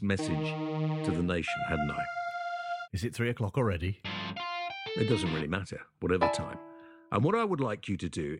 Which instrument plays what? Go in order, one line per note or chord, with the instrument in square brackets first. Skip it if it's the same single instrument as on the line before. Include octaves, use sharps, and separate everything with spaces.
[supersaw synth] D#3
F5
[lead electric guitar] G2 F3
F5 C6
G5
A4
D#4
B3 F4
[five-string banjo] E4 D5 G#5 A5